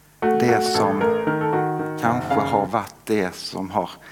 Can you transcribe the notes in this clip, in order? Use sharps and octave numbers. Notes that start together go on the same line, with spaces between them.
A3 F#4
A3 F#4
F#4
A1 A4
A3 A#4
D#3 A#4
A4
D#3 F#4
D#3
F#1
C#3 F5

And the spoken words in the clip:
det som kanske har varit det som har